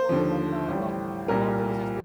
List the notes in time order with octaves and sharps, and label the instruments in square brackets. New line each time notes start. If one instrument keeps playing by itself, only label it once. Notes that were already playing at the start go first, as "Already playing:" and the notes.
Already playing: [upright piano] C5
D#2 D3 F3
A1 A2 G3
C2 A#2 G3 A#4